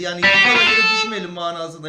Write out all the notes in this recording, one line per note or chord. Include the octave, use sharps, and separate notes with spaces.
G3
G4
B3
F4
A4